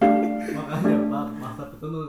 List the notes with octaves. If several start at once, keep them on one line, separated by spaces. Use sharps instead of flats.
A3 D4 G4 F5
A3 D4 G4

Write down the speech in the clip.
Makanya pak, masa itu